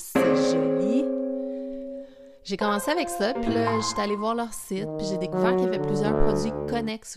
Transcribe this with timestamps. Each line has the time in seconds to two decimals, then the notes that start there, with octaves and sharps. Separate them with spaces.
0.16 C4 G#4 C#5 D5
2.61 C5
2.96 F4
3.35 A#3
3.46 A2
3.67 C6
4.78 D#3
5.33 F#3
5.76 D3
6.05 D2
6.53 D2